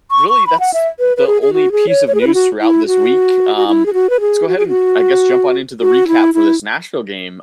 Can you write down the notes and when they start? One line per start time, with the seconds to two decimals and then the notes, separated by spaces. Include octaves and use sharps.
0.11 C#6
0.29 C#6
0.47 B5
0.60 F#5
0.74 E5
1.00 B4
1.17 B4
1.27 G#4
1.42 G#4
1.53 F#4
1.72 G#4
1.89 C#5
2.08 C#5
2.15 G#4
2.21 B4
2.27 E4
2.34 F#4
2.61 E4
2.87 F#4
3.56 F#4
3.67 E4
3.86 G#4
3.94 F#4
4.10 B4
4.21 G#4
4.48 F#4
4.57 G#4
4.68 F#4
5.81 F#4
6.08 E4
6.34 E4